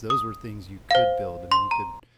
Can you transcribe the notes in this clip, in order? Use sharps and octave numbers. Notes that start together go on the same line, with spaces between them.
D#6
C5 F5
C6
A#5